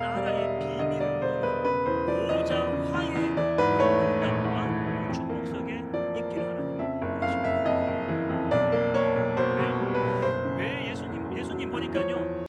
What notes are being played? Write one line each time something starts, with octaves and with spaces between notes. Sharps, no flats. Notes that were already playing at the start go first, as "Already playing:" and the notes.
Already playing: E1 F5
G3 D5
D#5
G3 E5
D3
D3 D#5
G3 D5
E1 C5
E1 B4
C#3 B4
E2 C5
F3 D5
E2 D#5
E2 D5
C#3
E2
E2
E3 D5
G#2 B4
A3 C#5
E3
A#1
G#2
E3
E3
F2
A#3
F2
A#3
F3 D5
A#3
F3 D5
C#3
F2 E5
F#1
F2 F5
F#1 E5
F2 D#5
F#1
E3
F2
B1 D5
A#3
A#3 C#5
B1
B2 C5
B2
G3
B4
B1
F#1 C5
C#3
F#1
F#1
E2
F#3
F#3
E2
F3 C#5
E2